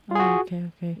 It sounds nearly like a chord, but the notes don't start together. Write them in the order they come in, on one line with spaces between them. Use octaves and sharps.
F4 G#4 F#4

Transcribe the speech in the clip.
Oh, oke oke.